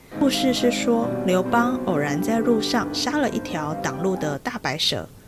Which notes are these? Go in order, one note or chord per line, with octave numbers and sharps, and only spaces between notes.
D#2 D#3 G#3 C4 D#5
F5
D#2 D#3 G#3 C4 D#5
D5
B1 B2 G3 C4 D5
B1 B2 G3 C4 C5
D2 D3 G3 B3 G4
G4
D2 D3 G3 B3 G4
G4
G4
G2 D#3 B3 B4
G2 D#3 B3 C5
D#5
D#2 D#3 G3 C4 F5
G5
D#3 G3 C4 G#5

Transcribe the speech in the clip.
故事是说，刘邦偶然在路上杀了一条挡路的大白蛇，